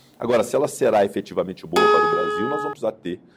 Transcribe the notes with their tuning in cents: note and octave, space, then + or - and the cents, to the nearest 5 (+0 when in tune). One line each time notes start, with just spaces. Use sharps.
G#4 +20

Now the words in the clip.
Agora, se ela será efetivamente boa para o Brasil, nós vamos precisar ter